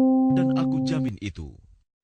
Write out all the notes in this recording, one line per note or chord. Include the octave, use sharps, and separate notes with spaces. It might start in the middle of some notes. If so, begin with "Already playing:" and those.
Already playing: C4
C#3